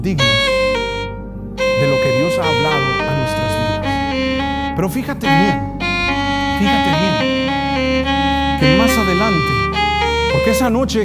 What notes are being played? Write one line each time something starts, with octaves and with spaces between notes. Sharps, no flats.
C#5
C5
A#4
C5
A#4
G4
D#4
C#4
C4
C#4
C#4
F4
C#4
C#4
D#4
C4
C#4
C4
C#4
C4
G4
G#4
A#4
C5